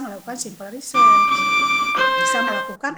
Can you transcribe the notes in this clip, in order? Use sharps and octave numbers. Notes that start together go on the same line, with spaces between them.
D6
D6
C5